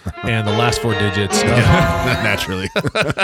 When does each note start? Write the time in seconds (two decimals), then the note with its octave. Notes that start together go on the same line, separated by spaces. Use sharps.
0.13 F4
0.46 G#3 A#3 A4
0.89 D#3 A#3 A#5
1.30 G2 G#3 A#3 F#4
1.65 A#2 E3 F3 C4 F4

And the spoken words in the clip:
and the last four digits, uh, Naturally.